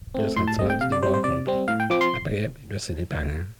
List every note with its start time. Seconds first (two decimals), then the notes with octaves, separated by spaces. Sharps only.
0.14 A3 C4
0.36 A2 C6
0.47 A5
0.59 A3 C4 D#5
0.70 G5
0.81 C3 F5
0.92 D5
1.03 G3 C4 C5
1.14 C5
1.24 C3 D5
1.47 G3 C4
1.68 A2 F5
1.80 G5
1.90 F3 C4 D6
2.01 C6